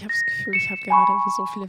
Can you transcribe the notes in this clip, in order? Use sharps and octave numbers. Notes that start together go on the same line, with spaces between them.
A#6
C#7 E7
G#5 B5 C#6